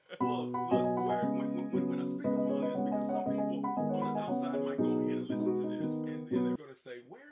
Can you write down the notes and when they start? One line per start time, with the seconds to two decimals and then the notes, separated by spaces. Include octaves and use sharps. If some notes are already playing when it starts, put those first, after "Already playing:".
0.20 B2 B3 F#5 B5
0.54 F#5 B5
0.71 B2 F#3 B3 D#5 G#5
0.84 D#5 G#5
0.97 F#5 B5
1.09 D#5 G#5
1.22 C#3 G#3 B3
1.73 C#3 F#3 B3
2.24 C#3 G#3 B3 B4 D#5
2.37 B4 D#5
2.49 G#4 C#5
2.62 B4 D#5
2.74 C#3 G#3 B3 C#5 F#5
2.91 D#5 G#5
3.08 C#5 F#5
3.26 C#3 G#3 B3 B4 D#5
3.38 D#5 G#5
3.64 F#5 B5
3.77 D#3 G#3 B3 D#5 G#5
3.89 C#5 F#5
4.02 F#5 B5
4.15 D#5 G#5
4.27 C#3 B3 C#5 F#5
4.53 G#4 C#5
4.78 B2 F#3 B3 D#4 G#4
5.29 B2 G#3 B3 D#4
5.40 D#4
5.46 F#4
5.63 D#4
5.80 D#3 B3
6.31 B2 F#3 B3